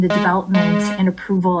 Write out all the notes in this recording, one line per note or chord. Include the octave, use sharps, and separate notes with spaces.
G#3
G#3